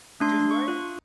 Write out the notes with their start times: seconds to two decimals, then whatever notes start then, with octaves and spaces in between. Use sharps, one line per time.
0.20 A3 D4 C6
0.51 C#6
0.68 F4